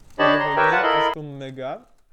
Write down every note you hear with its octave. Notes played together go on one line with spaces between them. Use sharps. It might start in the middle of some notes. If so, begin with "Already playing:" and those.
D4 G4 C#5 D#5 A5 B5
A#5 C6
G4 A#4 B4 C#5 E5 G5
F4 B4 F#5 A5
E4 A4 A#4 D#5 B5 C6